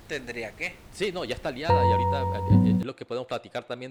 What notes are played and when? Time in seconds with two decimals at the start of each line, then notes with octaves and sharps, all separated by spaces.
1.69 F#2 B4 A#5
2.50 G#2 F#3 B3